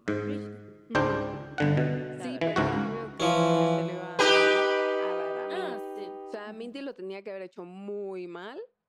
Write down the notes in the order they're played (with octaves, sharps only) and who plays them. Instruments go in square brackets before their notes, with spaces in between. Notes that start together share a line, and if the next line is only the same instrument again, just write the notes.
[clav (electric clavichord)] G#2
C#2 G#2 D4 C5 G5
G1 D3 F#5
B2
E3
C#2 G#2 F#4
[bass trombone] E3 [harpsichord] F3 C#4
[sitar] D#4 G4 B4